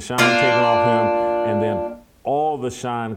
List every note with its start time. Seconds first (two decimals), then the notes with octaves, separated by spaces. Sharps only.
0.18 A#3 D4 F4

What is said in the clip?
shine taken off him and then all the shine